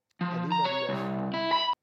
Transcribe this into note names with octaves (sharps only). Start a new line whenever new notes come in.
F3
A#5
C#5
C2
E4
B5